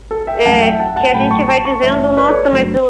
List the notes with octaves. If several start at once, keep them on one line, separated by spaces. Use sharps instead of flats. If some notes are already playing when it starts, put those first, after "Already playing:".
A4
E5 G5
F#2 E3 A3 F#5 A5
E5 G5
F#5 A5
F#5 A5
A2 F#3 A3 G5 B5
A5 C#6
A5 C#6
A5 C#6
G2 E3 A3 C#5 E5
B4 D5
A4 C#5
G2 F#3 A3